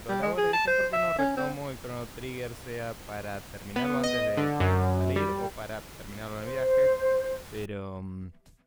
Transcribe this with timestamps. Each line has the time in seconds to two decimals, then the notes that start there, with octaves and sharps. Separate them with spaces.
0.09 G3
0.22 G#3
0.37 G#4
0.53 A5
0.67 C5
0.93 E5
1.18 C#4
1.37 C4
3.76 B3
4.04 D#5
4.37 D3
4.60 F#2
5.16 G3
6.42 C5